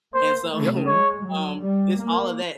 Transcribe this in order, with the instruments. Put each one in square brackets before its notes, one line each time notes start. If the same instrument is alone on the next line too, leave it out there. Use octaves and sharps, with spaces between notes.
[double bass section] A#3 [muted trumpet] C5
[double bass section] A3
[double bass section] G#3 [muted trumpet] C#5
[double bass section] F#3
G3
A#3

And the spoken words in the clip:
and so Mhm. um, it's all of that.